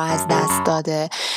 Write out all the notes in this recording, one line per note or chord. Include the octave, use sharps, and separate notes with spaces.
F#2 A5
C#3 F#3 C#4 G#4 A5
C#6
F#2 B5